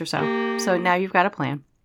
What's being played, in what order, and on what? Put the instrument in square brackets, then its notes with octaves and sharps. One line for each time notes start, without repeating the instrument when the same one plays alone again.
[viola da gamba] A#3 [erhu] G4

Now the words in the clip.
or so. So now you've got a plan.